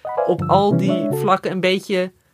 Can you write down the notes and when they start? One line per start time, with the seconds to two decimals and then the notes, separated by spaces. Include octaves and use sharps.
0.05 D#5 F#5 B5
0.17 B4 C5 D5 E5 F5 G#5
0.38 G2 D3 F3 E6
0.70 C3 E3 G3 B3 C#4
0.88 G#3 D4 C#5 E5
1.10 C#3 F#4 A4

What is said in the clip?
op al die vlakken een beetje